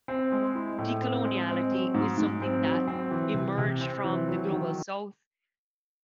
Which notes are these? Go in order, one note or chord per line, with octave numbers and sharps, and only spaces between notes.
C4
G#3
E4
A2
C4
G#3
C4
F#3
G#2
G#2
C4
F#3
C4
E3
C3
C3
C4
E3
F#3
D#3